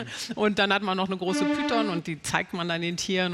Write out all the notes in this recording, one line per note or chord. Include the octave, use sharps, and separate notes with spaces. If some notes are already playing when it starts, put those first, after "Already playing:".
D4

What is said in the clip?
Und dann hat man noch eine große Python und die zeigt man dann den Tieren